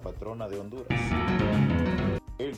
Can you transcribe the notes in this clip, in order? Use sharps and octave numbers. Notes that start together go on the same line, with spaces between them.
A#2
D2
F#3
G#2
C#3
E2
F#3
G1